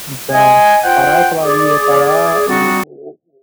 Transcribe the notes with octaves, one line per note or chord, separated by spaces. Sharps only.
D#5 G#5
F4 C5 F#5 G5
G#4 D5
G3 C4 D4 D#4 F#4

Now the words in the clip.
Então, parar a ecolalia, parar o, o, o